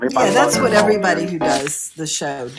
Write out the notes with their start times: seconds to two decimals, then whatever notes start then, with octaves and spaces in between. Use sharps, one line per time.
0.18 D3 F4 B4 D5
0.53 A#1 F#3 A3 D5 G6 C7
0.93 G3 D#5
1.41 C4 D4 D#4 F#4 G#5